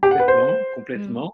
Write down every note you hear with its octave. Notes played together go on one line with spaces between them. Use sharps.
G4
F#5
B4
C5